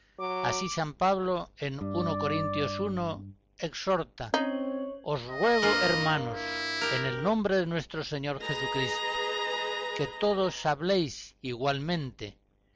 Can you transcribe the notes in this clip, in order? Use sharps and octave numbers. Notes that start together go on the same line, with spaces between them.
F#3 D6
G2 D5
C4 C#4 D#4 C5 C#5 F#7
D#5
G2 A#3 F4
E4
G4 A#4
G#4 B4 D#5 G#5 A#5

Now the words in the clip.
Así San Pablo en 1 Corintios 1 exhorta, Os ruego, hermanos, en el nombre de nuestro Señor Jesucristo, que todos habléis igualmente,